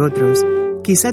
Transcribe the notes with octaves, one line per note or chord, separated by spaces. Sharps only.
G4